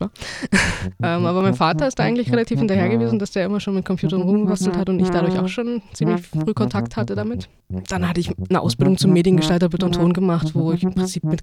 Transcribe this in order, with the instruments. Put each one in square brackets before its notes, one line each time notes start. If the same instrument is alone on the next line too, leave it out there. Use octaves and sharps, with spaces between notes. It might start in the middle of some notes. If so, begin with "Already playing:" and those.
[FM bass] F2
F#2
A#2
A#2
B2
D#3
D#3
B2
C#3
G#2
A#2
D#3
F#3
G#3
F#3
F#3
F3
F#3
F3
F#3
D#3
F3
D#3
A#2
B2
G#2
A#2
A#2
G#2
F#2
F#2
F#2
F2
F#2
A#2
C#3
C#3
D#3
D#3
F#3
F3
D#3
C#3
F3
F#3
F#3
D#3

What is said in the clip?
war. ähm, aber mein Vater ist da eigentlich relativ hinterher gewesen, dass der immer schon mit Computern rumgebastelt hat und ich dadurch auch schon ziemlich früh Kontakt hatte damit. Dann hatte ich eine Ausbildung zum Mediengestalter Bild und Ton gemacht, wo ich im Prinzip mit